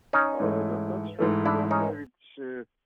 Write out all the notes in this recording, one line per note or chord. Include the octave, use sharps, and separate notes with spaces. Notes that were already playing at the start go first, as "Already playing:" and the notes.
C#4 D#4
G#2 E3 A3
G#2 E3 A3
D4 E4
C#4 D#4